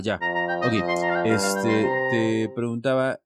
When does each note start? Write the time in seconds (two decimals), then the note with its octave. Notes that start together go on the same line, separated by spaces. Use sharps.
0.21 F2 A#5
0.35 A#5
0.48 G5
0.61 D#5
0.75 F2 D#5
0.88 C6
1.02 A#5
1.10 F5
1.15 G5
1.29 G2 F5
1.43 F5
1.56 G5
1.69 C6
1.82 C3 A#5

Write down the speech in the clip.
ya. Ok. Este, te preguntaba